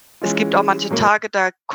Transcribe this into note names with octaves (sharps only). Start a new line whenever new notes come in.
E3 G#3 C#4 F4
A2 F#3 A#3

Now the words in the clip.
Es gibt auch manche Tage, da,